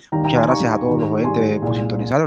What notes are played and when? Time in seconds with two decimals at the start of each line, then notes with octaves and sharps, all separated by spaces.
0.12 D#2 D#3 G3 G5 A#5
0.24 G5 A#5
0.37 G#5 C6
0.49 D#2 D#3 G3 A#5 C#6
0.86 G#2 D#3 G3
1.24 G#2 D#3 G3 G#5 C6
1.62 C2 A#2 G#3